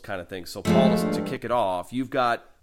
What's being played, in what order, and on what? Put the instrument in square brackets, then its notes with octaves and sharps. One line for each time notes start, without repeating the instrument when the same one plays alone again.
[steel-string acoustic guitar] D#2 F3 A3 [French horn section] G#3
[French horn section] G2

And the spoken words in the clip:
kind of things. So, Paul, to, to kick it off, you've got